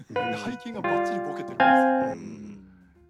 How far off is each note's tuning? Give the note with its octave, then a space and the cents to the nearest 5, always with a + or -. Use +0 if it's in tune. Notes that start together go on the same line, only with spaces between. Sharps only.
B4 +0 F#5 -45
G3 +0 F4 +0
C4 +0 F5 +0 G#5 +0